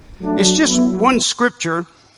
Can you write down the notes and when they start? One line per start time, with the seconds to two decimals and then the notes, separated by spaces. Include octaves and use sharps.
0.21 F#3 A3 D4
0.67 F#3 B3 E4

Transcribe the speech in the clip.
It's just one scripture,